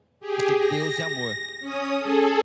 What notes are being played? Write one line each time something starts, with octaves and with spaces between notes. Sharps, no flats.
G4 G#4
A#6
C#4 D#6
G#4 A4